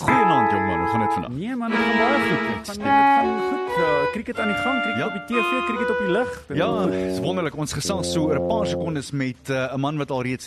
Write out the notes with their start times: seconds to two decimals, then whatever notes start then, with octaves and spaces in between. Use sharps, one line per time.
0.08 E4 G#4 A4
1.68 A3 A#3 E4 G#4 A#4
2.81 C#4
3.22 F#4
3.70 B4
4.35 D4 F5
5.32 F4 D#6
5.75 B4
6.52 F#2
7.86 F2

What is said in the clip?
Goeienaand jong man, hoe gaan dit vandag? Nee man, dit gaan baie goed. Dit gaan dit gaan goed. Uh, cricket aan die gang, cricket ja. op die TV, cricket op die lug. Dit ja, gaan goed. Ja, is wonderlik. Ons gesels so oor 'n paar sekondes met uh, 'n uh, man wat al reeds